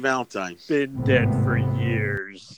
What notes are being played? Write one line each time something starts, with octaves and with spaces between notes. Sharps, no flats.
G#1 A2 C3 B3 C4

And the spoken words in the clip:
Valentine. Been dead for years.